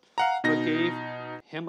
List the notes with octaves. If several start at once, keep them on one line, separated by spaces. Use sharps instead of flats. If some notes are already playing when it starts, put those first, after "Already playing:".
F5 F#5 A#5
B2 D#4 A#6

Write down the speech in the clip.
but gave him